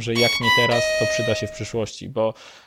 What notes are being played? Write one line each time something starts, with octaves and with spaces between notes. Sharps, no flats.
C#6
B5
D#5